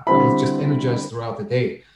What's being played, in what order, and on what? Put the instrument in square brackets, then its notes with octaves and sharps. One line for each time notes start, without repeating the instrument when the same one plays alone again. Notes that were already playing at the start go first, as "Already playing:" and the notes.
[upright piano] D3 G3 C4 E4 B5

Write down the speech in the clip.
I was just energized throughout the day.